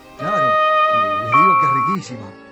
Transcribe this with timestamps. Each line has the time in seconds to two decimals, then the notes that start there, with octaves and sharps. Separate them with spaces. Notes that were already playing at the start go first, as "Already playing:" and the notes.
0.24 D#5
1.32 C#6 E6 D7